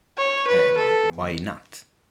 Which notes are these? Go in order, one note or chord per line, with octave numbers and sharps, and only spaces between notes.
C#5
B4
A4